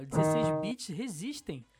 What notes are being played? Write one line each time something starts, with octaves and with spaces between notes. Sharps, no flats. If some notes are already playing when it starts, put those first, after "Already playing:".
D#3